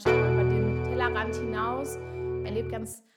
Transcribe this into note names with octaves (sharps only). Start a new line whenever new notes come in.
E2 B2 F#4 A4 F#6 D7